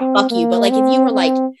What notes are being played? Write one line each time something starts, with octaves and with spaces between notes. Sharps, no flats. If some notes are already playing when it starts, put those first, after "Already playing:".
Already playing: C4
A#3
C4
C4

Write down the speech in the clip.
oh fuck you. But like if you were like